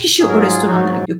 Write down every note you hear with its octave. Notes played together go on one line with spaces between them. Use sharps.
G#2 F#3 G#4
A#4
F4 G#4
G#2 F#3 D#4 F#4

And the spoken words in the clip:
kişi o restoranlara gidiyor?